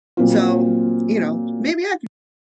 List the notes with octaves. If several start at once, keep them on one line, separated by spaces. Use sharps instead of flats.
A#2 F#3 C4 F4